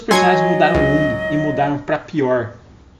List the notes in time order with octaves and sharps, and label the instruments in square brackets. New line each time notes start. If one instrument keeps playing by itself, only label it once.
[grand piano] F#3 [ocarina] D#5 [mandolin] G#5 [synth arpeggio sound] C6 C#6 G#6
[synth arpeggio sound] C#2